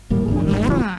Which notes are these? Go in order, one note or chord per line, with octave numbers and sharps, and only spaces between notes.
D#1 A2 G3 A#3
G1 F2 A#2 D4
D#3
G#2
F1 C#2 E3 F#3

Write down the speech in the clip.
Nur